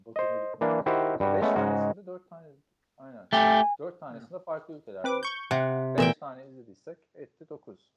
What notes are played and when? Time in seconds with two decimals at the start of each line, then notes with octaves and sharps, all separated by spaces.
0.16 C5 D#5
0.61 E3 A#3 D4
0.86 D#3 E4 F#4 G4 C5
1.20 G2 G3 F#4
1.42 G#3 A3 B3 C#4
1.56 G#2 C#3 G#3 F#4
3.33 A3 G4 G#5
5.04 C4 B4 D6
5.23 C#6 G6
5.51 C3 F#5
5.98 A#2 E3 A3 B3 E5 G5